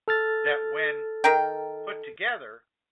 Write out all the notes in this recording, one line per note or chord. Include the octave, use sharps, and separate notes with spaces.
A4 F6 A6
D#3 A#4 G5